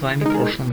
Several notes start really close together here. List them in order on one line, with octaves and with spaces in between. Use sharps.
G#3 D#4 A#4 G#4